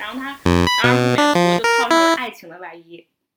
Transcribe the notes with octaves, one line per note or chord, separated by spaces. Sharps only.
F2
B5
B2
D4
F3
A#4
E4